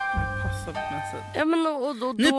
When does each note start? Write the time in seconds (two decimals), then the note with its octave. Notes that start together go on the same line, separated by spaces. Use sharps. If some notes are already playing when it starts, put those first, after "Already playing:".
Already playing: C5 G5 D6
0.16 G2
0.45 G2
0.75 A4 D#5 G5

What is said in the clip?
Vi passar mest. Ja, men och, och, då, Nu då...